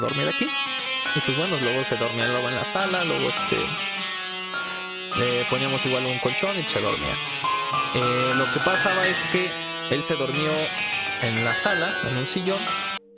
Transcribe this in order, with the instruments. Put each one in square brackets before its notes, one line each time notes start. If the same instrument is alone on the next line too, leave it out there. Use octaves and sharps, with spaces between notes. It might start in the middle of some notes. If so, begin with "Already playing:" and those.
Already playing: [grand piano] E6
[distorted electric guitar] C#4
C#4
C#4
C4
B3
C4
[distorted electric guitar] C#4 [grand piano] F#6
[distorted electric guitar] C4
A3
[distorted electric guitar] G#3 [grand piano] G6
[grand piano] G6
[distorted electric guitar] G3 [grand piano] F6
[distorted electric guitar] G#3
G3
G#3
G3
G#3
[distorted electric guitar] G3 [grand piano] E6
[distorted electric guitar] G#3
G3
G#3
G3
F#3
[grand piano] F6
[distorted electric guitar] G3 [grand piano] D#6
[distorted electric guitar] G#3
G3
G#3
G3
G#3
G3
G#3
G3
G#3
G3
G#3
A3
D#3
[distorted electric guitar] D3 [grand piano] C#6
[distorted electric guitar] D3
C#3
[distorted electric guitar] C#3 [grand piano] C6
[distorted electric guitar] C#3 [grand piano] D6
[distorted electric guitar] D#3 [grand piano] E6
[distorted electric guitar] C3 [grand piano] E6
[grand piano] F#6
[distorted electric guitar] C3
[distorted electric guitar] B2 [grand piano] F6
[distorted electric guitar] C3 [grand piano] F#6
[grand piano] G#6
[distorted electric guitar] C#3
[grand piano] A6
[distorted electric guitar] D#3 [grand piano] A#6
[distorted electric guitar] D#3
[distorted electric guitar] E3 [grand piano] E7
[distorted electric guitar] F3 [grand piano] D#7
[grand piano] D#7
[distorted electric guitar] F#3
[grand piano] D7
[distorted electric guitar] G#3 [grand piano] D#7
[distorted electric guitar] G3 [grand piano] D#7
[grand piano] D7
[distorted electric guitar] F#3 [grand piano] C#7
[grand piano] C7
G#6
G6
F#6
[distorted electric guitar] F3
F#3
[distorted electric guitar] G3 [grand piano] E6